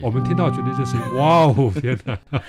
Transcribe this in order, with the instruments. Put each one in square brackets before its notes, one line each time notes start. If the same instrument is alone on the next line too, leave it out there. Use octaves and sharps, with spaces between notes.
[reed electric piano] B2 F#3 B3 D4 [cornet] G4
[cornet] C5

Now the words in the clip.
我们听到觉得就是 哇哦天哪，